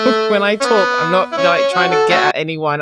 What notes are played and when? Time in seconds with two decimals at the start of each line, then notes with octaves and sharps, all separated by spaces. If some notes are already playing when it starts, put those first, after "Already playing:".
Already playing: A3
0.61 C#4
0.64 B3
1.32 E4
1.37 C#4
1.55 C#4
1.73 F#4
1.91 A4
2.10 A3 C#4 F#4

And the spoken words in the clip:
when I talk, I'm not like trying to get at anyone.